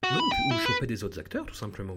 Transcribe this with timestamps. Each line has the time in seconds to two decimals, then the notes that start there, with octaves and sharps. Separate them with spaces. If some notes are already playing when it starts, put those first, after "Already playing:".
0.03 F#4
0.20 B5
0.32 G5
0.51 E4
0.66 B4